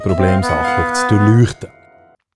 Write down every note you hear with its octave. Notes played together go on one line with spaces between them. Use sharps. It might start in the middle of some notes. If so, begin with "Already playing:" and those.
Already playing: D#5
E5
C4
F5
B3
F#5
F5
F#5